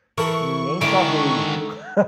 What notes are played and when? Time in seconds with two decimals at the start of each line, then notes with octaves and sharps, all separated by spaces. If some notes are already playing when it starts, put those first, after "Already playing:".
0.18 E3 E4 A4 A#4 C#6
0.81 G#2 D3 D#3 E4 D6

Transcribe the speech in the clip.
Ninguém só veio.